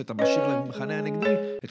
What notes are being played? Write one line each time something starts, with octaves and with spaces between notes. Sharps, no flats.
C#4 B4 D#5
G#3
G#4 C#5